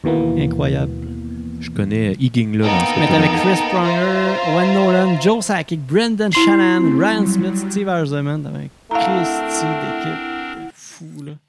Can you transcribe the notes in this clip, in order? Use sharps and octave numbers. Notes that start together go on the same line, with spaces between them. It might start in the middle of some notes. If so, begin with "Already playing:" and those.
D#2 B2 E3 A#3 B3
A#3 B3 D#4 A4 G5
F4 C5 E5 F5 A#5
E4 C6 C7
A3 C4
F#3 G3
A3 C4 D4 E4 A#4 F5 F#5 A#5